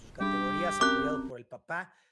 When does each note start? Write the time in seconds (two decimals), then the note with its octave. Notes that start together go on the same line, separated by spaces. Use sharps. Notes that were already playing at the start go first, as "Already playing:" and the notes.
0.20 G3 D4 G4
0.81 C4 C#4 A#4 D6 F#6